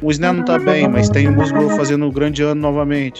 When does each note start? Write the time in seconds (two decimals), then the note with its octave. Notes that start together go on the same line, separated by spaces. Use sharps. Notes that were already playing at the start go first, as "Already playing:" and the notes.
0.23 B3
0.38 B3
0.52 F#4
0.67 F#3
0.82 G#3
0.96 G#2
1.11 G#2
1.26 C#4
1.40 D#4
1.55 G#3
1.69 D#4